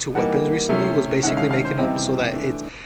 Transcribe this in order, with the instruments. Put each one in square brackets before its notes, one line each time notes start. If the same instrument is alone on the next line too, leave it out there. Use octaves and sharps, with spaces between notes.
[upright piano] E3 G3 A#3 D#4 F#5
C3 F3 A3 C#4 E4
C3 D#3 G#3 C#4 E4 F#5
F5
F5
C5
C3 E3 G3 C4 E4 D#5
E3 A3 D4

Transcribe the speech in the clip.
to weapons recently was basically making them so that it's